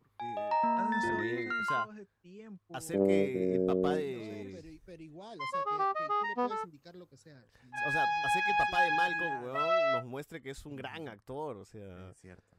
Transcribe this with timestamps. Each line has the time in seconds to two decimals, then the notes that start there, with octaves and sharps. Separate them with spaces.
0.20 G#5
0.37 D#5
0.51 A#5
0.63 A#3
0.77 A#5
0.92 A6
1.03 F4
1.19 A#6
1.38 C7
1.50 F6
1.68 C6
2.94 G2
3.34 F#2
5.40 C6
5.53 C#5
5.66 G#4
5.79 G4
5.95 D#5
6.09 G#4
6.23 A#5
6.37 B3
6.50 A4
7.75 G#5
9.55 E5